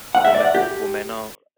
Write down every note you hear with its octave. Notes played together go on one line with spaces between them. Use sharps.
F#5
E5
D5
F#5
G4